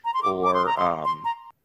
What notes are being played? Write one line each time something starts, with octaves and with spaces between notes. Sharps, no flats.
A#5
C6
D6
D6
C6
A#5
C6
C6
A#5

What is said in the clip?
or um,